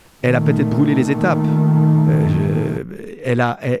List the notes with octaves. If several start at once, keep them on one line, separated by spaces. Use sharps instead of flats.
A#2 D#3 A3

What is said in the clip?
elle a peut-être brûlé les étapes. elle a,